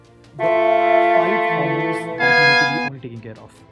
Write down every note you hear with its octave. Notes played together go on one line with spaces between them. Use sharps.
A3 F4 E5
E3
B3 F5 G#5